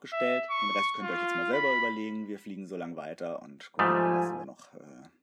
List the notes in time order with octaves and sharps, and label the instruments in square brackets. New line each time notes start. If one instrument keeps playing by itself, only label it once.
[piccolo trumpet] E5
C#6
F4
B5
[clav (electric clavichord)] G#2 G3 A3 [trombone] F3 [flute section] G#5 [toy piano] D#6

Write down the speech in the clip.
gestellt. Den Rest könnt ihr euch jetzt mal selber überlegen. Wir fliegen so lang weiter und gucken mal, was wir noch, äh,